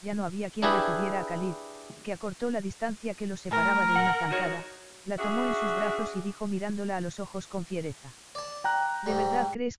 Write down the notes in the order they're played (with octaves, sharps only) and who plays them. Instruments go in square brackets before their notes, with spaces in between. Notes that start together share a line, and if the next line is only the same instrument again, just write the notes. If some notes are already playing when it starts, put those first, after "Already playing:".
[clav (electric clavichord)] D4 E4 G4 G#4 B4
[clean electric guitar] A2 [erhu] A#4
[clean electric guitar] F#5
D#4 F#4 C#5
[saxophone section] C#4 D4 F#4 G#4 E5
[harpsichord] D5 A5
[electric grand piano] G5 A#5 F#6
[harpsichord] G#2 G3